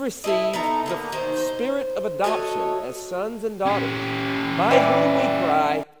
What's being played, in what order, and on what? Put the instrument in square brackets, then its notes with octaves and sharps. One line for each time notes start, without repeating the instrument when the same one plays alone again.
[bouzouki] E4 A4 D#5
B3 D#4 A4 A#5
D3 G#3 A#3
D#3 D#4 C5
C5
A3 F#4 C#5 D#5
[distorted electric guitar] C#4 G4
[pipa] E3 G3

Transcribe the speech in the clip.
received the spirit of adoption as sons and daughters, by whom we cry,